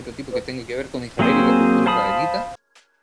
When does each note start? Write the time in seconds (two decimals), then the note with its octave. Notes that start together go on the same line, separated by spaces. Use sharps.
1.19 F#3 A#3 C4 G#4 C5
1.86 C5 F5 A5 B5 D#6